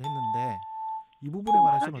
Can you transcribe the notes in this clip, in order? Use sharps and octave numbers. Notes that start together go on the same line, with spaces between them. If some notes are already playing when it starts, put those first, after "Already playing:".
A5
G#5